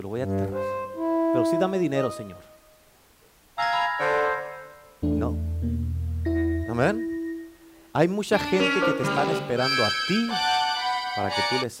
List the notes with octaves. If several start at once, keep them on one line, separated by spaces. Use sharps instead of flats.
G2
C5
E4
D#5
F5 G#5 A#5 E6 G#6 A#6
B5 E6 F6
D3 C5
E2 E3 A3 D4
B2 A#3
E4 A#6
D4 A5
C#4 A#4
E4 C5 D6
D2 G3
E6 G6 G#6 C#7 D7
F#5 A5 D6 F#6 G6
F#5 B5 G6
D5 G#5 A#5 D6 F#6 C#7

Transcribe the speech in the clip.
lo voy a enterrar. Pero sí dame dinero, Señor. No. Amén. Hay mucha gente que te están esperando a ti para que tú les